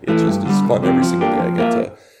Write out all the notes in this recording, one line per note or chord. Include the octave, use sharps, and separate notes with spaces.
E3 A3 E4
G2
D3 G3
C2
C3 F3 C4 G4
F3
A#3 D4 G4
F3
A#3 F4 A#4 E5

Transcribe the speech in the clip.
It just is fun every single day. I get to